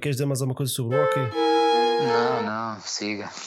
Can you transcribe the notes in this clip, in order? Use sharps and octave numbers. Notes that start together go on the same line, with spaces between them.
A4 C5
E4 A#4 G#5
B3 F4
A#3 A4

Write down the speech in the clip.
Queres dizer mais alguma coisa sobre o hockey? Não, não, siga.